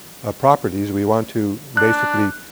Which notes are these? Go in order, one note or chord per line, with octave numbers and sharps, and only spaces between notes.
D4 F#6